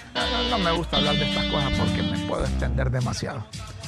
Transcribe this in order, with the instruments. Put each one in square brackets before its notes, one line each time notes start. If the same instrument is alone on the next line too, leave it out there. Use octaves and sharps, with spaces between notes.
[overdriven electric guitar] D4 B4
[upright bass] E3 G3 [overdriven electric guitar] D4
[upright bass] F2 G#2
C2 G3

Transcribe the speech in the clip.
No, no- no me gusta hablar de estas cosas porque me puedo extender demasiado.